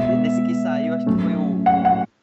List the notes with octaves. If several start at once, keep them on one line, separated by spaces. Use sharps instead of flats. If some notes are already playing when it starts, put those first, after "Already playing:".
Already playing: B2 G#3 B3 E5
G#2 F#3 A3 C#4
F#5
F#5